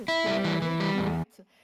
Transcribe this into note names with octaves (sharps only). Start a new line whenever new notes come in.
E4
G3
E3
E3
G3
E2